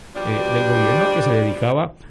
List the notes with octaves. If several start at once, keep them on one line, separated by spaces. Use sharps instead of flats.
B2 F3 G3 D4